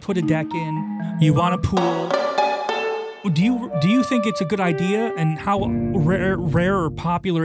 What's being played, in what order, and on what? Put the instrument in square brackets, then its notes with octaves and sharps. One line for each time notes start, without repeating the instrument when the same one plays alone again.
[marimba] A3
D#4
A#5
G#3
E3
B4
D6
[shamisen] F#3 C#4 A#5
C#4 D5
D5 G#5
A4
[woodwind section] C2
D5
G4
[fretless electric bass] G1 C2 A#2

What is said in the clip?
put a deck in, you want a pool. Do you do you think it's a good idea and how rare, rare or popular